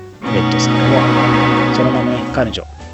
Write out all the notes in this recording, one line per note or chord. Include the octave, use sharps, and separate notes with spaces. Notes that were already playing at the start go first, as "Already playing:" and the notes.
B2 A3 B3 C#4 D#4 F#4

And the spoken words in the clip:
レッドスカルをそのままね彼女